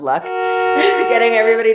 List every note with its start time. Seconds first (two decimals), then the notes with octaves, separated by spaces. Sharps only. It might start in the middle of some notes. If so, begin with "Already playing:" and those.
0.25 F#4 A#4